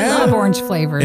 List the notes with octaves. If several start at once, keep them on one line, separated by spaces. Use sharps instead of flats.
C4
B3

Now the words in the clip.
I love orange flavors.